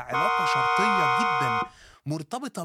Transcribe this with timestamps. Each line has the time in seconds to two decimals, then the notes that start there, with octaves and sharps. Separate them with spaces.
0.13 A#4 F#5 C6 C#6 D#6